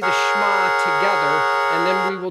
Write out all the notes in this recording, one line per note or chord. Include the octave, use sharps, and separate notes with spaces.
G#4 A#4 C#5 F#5